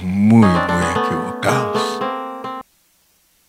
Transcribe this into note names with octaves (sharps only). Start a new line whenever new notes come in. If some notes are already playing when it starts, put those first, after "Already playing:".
C#4 D#4
C4 D4
C4 D4
B3 C#4
A3 B3
G#3 A#3
A3 B3
A#3 C4
C4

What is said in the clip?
muy, muy equivocados.